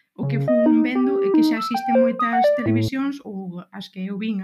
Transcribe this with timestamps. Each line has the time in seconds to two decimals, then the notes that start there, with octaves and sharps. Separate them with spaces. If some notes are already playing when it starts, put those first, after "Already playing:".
0.23 C#3
0.48 D#5
0.66 D#4
0.95 G4
1.34 D#4
1.57 E6
1.74 G5
1.95 C5
2.19 D#6
2.33 F#5
2.44 D5
2.66 A2